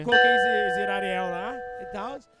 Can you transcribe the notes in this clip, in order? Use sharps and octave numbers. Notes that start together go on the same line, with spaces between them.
B4 F#5 G6 A6 F#7